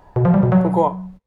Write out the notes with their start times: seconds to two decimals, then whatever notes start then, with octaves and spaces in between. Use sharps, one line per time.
0.16 B2
0.25 F3
0.34 G3
0.43 B2
0.52 F#3